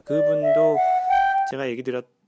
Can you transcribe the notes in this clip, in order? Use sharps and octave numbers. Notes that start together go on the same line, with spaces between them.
D5
E5
F#5
G5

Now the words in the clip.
그분도 제가 얘기 드렸,